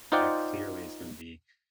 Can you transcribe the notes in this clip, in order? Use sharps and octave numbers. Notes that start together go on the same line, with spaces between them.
D#4 F4 C5 D5 F#5 G5